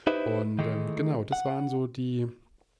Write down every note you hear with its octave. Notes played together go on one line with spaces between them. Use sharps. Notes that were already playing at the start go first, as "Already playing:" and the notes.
D#4 E4 G4 B4 C5
D#3 E3 G#3 A3
F#5